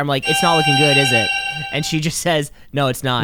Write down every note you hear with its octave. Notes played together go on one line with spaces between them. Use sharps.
G5 F7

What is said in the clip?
I'm like, it's not looking good, is it? And she just says, no, it's not.